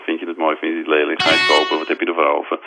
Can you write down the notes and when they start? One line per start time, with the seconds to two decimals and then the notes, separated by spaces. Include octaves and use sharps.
1.20 F#4
1.26 D4
1.31 F#4